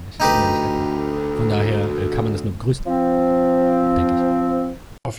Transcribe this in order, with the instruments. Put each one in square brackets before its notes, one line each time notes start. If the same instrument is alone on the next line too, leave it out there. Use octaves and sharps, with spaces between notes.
[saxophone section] D2 [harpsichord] D#4 G4 B4
[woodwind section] F3 C4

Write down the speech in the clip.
nicht. Ich bin ja nicht Apple. Von daher äh, kann man das nur begrüßen. Denke ich. Auf